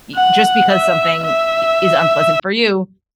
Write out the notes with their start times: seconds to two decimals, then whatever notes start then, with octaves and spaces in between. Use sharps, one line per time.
0.15 F#5
0.71 E5
1.24 E5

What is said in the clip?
just because something is unpleasant for you